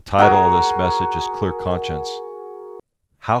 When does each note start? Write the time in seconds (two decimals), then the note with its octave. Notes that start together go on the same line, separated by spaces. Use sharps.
0.19 F#4 G#4 A#4